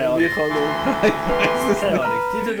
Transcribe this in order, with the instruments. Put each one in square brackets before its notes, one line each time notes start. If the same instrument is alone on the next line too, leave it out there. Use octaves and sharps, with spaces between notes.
[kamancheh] C6 [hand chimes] A6 A#6
[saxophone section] D2 E3
[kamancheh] G4 C6 [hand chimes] B4
[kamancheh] B4 [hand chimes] A#5 F6